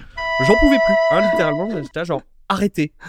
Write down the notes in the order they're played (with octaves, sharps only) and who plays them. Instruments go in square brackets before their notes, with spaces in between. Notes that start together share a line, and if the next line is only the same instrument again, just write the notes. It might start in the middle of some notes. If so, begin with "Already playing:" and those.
[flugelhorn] E5 [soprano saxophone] B5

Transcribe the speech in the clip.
J'en pouvais plus, hein, littéralement. J'étais genre, arrêtez,